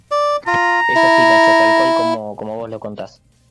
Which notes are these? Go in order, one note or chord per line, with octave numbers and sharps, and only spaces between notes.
D5
F4 A#5
E4